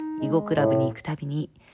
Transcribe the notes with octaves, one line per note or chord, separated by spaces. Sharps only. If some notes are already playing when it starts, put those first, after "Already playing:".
Already playing: D#4
G#3
A2